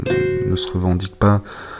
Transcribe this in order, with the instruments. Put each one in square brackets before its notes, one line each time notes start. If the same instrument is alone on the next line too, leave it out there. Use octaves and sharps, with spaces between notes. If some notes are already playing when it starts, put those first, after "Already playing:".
[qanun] F#4 C5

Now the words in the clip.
ne se revendiquent pas